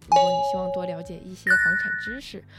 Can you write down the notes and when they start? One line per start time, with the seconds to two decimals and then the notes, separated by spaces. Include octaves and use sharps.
0.12 C#5 G#5
1.47 F#6 A6 A#6